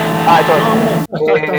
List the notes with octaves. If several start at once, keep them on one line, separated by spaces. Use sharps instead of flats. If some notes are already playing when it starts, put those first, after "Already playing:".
Already playing: E3 A3 D4
E3 A3 D4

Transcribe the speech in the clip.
Ah, estoy.